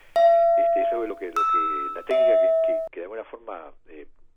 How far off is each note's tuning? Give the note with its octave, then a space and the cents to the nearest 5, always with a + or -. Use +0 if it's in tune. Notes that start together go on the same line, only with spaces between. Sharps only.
E5 +45
E6 -10
E5 -20